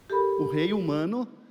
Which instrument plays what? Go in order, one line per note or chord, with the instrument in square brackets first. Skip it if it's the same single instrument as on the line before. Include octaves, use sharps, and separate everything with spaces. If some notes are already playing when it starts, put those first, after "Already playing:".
[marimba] G4 A4 A#4 B5